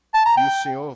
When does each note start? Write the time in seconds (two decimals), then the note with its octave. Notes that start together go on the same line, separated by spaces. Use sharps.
0.14 A5
0.26 A#5
0.38 G5